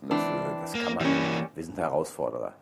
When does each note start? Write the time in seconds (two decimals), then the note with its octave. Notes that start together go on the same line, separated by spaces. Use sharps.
0.11 E3 C4 D4
0.75 A#3
1.00 E3 G3 A#3 C#4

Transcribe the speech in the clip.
Das, mhm. das kann man nicht. Wir sind Herausforderer.